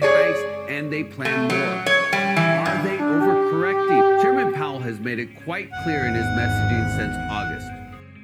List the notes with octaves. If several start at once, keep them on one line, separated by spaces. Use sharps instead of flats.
G#4 C#5 D5
A3
F#3
C#5
G3
E3
G2
D4
G4
G#1 E2 F#5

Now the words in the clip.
hikes and they plan more. Are they overcorrecting? Chairman Powell has made it quite clear in his messaging since August.